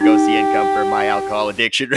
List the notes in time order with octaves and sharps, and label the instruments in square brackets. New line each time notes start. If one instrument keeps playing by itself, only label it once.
[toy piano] D#4 [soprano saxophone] G4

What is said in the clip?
goes the income for my alcohol addiction